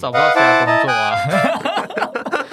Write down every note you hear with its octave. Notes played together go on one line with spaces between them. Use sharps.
B4 D#5 F5 F#5
E4 C5 F#5 A5 D6
E4 D#5 A5 A#5
G5 G#5 D#6 F#6
F5
D5 E5 F5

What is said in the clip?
找不到其他工作啊。